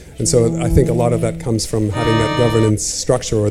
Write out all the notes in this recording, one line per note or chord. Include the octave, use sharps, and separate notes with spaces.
E3
D3 D#4 D5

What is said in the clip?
and so I think a lot of that comes from having that governance structure or